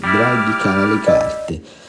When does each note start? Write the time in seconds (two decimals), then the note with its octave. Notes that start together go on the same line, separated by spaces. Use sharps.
0.04 G3 E4 D6 F6
1.07 D5 D#5 E6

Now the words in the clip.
Draghi cala le carte.